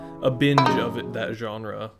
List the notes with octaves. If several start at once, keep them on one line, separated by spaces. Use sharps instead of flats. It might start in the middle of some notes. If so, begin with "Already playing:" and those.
Already playing: C#3 E3
E4
F#2 C#3 F#3 C#4 D#4 G#4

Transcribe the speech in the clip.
a binge of it that genre.